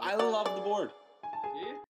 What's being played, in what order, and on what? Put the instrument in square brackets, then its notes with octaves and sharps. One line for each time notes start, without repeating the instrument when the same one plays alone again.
[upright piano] F#4 F#5 [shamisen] D5
[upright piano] G#4 G#5 [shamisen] D5
[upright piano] G#5
A5
G#4 G#5
G#4 G#5